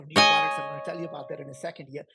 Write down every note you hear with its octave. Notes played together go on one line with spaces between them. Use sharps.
C#5 D#5 G#5